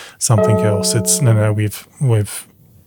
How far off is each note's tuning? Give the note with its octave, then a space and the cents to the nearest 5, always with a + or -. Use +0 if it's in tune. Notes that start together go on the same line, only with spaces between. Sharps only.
F#3 +0 A4 -25 D#5 +45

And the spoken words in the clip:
something else it's no no we've we've